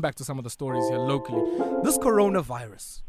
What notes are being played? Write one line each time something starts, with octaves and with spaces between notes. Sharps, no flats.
E4 G4 C5 A5
E4 F4 G#4 A4 B4
C4 C#4 G#4 A4 C5 F5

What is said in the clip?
back to some of the stories here locally. This coronavirus,